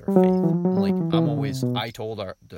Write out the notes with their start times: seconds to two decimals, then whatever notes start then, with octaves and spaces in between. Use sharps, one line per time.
0.08 G3
0.16 F#3
0.44 E3
0.53 F3
0.65 F#3
0.77 G3
0.89 F#3
1.01 E3
1.13 E3
1.25 D3
1.38 C#3
1.50 C3
1.63 B2